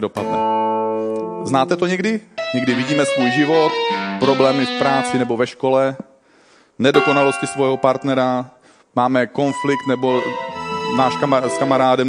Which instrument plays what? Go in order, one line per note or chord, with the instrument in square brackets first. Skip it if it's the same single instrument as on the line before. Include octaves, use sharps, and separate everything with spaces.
[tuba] A2 [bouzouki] A3
[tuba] F3
[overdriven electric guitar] E5
C3
C#5
C#5
F#4
E4
A#4
G2
C4
B3
B3
[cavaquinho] G4 F5 C#6
[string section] B5
B4 C5 E5 A#5 B5
E2 A4 B5 E6
D#4 E4 G4 B4 E5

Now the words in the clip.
dopadne. Znáte to někdy? Někdy vidíme svůj život, problémy v práci nebo ve škole, nedokonalosti svého partnera, máme konflikt nebo náš kamar, s kamarádem